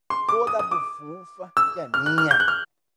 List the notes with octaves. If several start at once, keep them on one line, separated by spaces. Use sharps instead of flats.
C6
D6
D#6
D#6
D6
E6
F6
F#6
F6
G6
F#6
F6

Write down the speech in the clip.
toda a bufunfa que é minha.